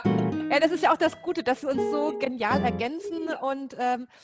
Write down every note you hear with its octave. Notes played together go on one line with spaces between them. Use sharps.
A#2 E3 G3 A3 C#4 F#4
D#4
E5
A#3 G#4
F2 G3 G#4 D5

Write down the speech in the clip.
Ja, das ist ja auch das Gute, dass wir uns so genial ergänzen und ähm,